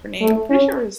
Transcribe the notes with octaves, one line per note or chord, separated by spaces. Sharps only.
A3
C#4